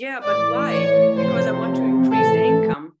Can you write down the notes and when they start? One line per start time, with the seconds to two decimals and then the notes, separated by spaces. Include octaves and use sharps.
0.23 A2 E3 D5
0.70 C#5
1.17 C3 F3 C5
2.12 A2 E3 A4